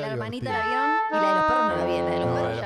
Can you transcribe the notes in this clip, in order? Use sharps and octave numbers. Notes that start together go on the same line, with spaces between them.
A4
D#4
F2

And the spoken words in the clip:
la hermanita la vieron y la de los perros no la vi. La de los no, perros la de ya